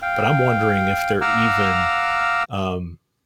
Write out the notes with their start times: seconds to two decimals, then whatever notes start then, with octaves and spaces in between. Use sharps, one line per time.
0.02 F5 G5
1.21 F5 F#5 A#5 D6 E6 F6